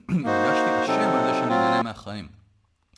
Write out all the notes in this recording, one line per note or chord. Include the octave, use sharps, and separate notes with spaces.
A#3 D#4 F#4 C5
C3 F#3 C4 D#4 A4
F#3 C4 F4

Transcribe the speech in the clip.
הרגשתי אשם על זה שאני נהנה מהחיים.